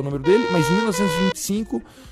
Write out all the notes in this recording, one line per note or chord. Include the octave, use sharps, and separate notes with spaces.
A#4
B4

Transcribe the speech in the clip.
o número dele, mas em 1925